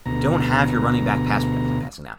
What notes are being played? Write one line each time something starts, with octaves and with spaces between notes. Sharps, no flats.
D2 B2 A#5